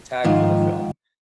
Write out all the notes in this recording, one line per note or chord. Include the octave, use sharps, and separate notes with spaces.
G#2 D#3 F3